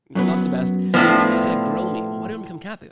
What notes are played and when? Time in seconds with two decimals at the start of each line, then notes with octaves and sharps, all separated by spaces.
0.15 F#2 F#3 B3
0.94 A2 F3 B3 D4